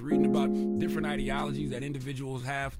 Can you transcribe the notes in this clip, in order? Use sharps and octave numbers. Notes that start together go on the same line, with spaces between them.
G#3 B3 C#4 F4 G#4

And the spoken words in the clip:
reading about different ideologies that individuals have.